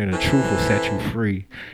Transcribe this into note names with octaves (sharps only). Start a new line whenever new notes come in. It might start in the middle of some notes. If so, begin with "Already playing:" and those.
E3 C4 A4 B4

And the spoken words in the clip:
and the truth will set you free.